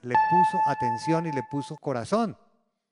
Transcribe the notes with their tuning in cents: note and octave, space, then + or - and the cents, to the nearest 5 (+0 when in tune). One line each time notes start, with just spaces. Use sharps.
A5 -20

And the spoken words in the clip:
Le puso atención y le puso corazón.